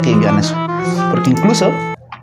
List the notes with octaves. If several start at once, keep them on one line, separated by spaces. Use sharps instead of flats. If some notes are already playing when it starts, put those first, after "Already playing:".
Already playing: E3
G#3
D4
D#4
E4
F4
F3 F#4
G4
G#4
E3 A4